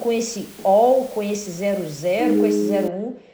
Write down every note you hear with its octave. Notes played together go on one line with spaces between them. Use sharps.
D#4
G#3
G#4